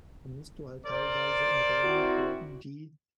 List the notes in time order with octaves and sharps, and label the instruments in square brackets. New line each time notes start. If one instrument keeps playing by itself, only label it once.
[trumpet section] A#4 C5 D5
[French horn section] C4 E4 F#4